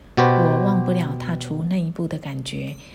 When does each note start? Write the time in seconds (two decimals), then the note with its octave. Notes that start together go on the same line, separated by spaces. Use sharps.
0.17 B2 F#4 G4 B4 C5